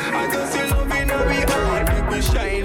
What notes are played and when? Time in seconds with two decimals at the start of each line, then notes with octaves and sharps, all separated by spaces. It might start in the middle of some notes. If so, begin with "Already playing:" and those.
Already playing: B4
0.17 D#2
0.51 C#2 A#4
0.86 C#3
1.09 C#5
1.20 E3 B4
1.37 B4
1.49 C#5
1.55 E3 D#5
1.71 E5
1.89 B2
2.23 B2